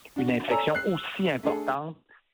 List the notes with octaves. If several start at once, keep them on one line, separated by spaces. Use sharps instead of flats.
D4 F#4
A4 C#5 D5 G#5 A#5 E6
F#6 C7
A3 D4 G#4 A4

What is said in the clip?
une infection aussi importante,